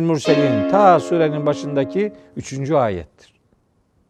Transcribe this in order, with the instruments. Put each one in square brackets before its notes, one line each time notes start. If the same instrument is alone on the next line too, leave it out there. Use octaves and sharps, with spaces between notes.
[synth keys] C#4 F4 A4 C5 D#5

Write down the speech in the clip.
murselin. Ta surenin başındaki üçüncü ayettir.